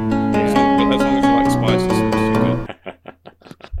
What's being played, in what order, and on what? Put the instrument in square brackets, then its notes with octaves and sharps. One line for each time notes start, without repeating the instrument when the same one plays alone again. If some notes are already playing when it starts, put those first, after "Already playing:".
Already playing: [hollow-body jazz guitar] A2
C#4
G#3
C#4
G#3
C#4
C#4
B1
F#3
A2
A2
B1